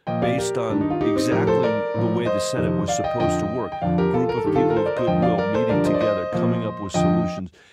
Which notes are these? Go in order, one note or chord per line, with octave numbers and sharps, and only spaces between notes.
A#2 F3 D#5 G5
D5 F5
G4 A#4
G2 D#3 D4
D#4
F4
D#4 G4
C4 D#4
A2 F3 G4 A#4
A4 C5
A#4 D5
A2 F3
C5 D#5
F2 C3 D#3
D5 F5
D#5 G5
F2 D3 F3 D#5 G5
G5
F2 D3 F3 D5 F5
G4 A#4
F4 A4
A#4
A4
G2 D#3 G4
F4 A4
A#4
A4 C5
A#4 D5
C5 D#5
F2 D3 F3 D#5 G5
D5 F5
A#4 D5
A4 C5
G2 D3 F3 A#4 D5
C5 D#5
D5
C5 D#5
A#2 F3
F2 D3 F3 D#5 G5